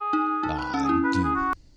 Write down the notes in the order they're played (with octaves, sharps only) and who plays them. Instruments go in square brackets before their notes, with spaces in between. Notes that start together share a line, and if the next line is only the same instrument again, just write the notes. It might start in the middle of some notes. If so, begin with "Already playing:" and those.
Already playing: [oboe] G#4
[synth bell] D#4
[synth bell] D#4 [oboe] A4
[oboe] B4
[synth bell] C#4 [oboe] A4
[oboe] G#4
[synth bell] E4
[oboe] B4
B4
G#4
F#4